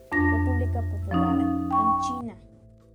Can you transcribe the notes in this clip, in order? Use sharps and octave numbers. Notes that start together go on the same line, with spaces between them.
F2 D4 A#6
F3 C#4 D#4
G5 C#6